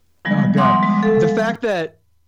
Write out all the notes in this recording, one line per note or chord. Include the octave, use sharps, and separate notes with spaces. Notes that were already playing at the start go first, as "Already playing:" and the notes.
D#3 F3 G3 G#3 B3
E5 F#5 G#5 C6 D6 D#6
G#3
A4 F5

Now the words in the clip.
Oh God, the fact that